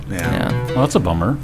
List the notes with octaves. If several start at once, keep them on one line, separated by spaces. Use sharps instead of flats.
B2
B2
E3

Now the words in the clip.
Yeah. yeah, Well, that's a bummer.